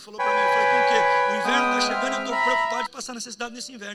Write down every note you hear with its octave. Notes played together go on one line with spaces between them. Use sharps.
B4 C#5 G5 G#5 B5
G#3 B3 G5 D#6
C4 E5 F6
E5 A#5 B5